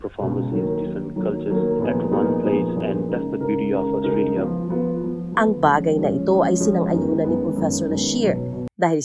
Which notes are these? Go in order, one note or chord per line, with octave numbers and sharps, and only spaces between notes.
C#2 B2 G#3
D#3 F#3 A#3
D#3 F#3 A#3
D#3 F#3 A#3
D#3 F#3 A#3
A#2 F3 B3 D#4 G#4
A#2 F3 B3 D#4 G#4
A#2 F3 B3 D#4 G#4
A#2 F3 B3 D#4 G#4
C#3 G#3 D#4 A#4
C#3 G#3 D#4 A#4
C#3 G#3 D#4 A#4
C#3 G#3 D#4 A#4
F3 B3 F4
F3 B3 F4
F3 B3 F4
F3 B3 F4
F3 G#3 C#4
F3 G#3 C#4
F3 G#3 C#4
F3 G#3 C#4
F#2 D#3 G#3 B3
F#2 D#3 G#3 B3
F#2 D#3 G#3 B3
F#2 D#3 G#3 B3
B2 F#3 B3
B2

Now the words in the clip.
performances, different cultures at one place, and that's the beauty of Australia. Ang bagay na ito ay sinang-ayunan ni Professor Lashir dahil